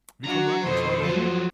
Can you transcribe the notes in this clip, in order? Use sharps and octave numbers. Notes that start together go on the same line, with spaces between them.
F#3 D4 F#4 A#5
F2 B2 A4 C5
F3 F#3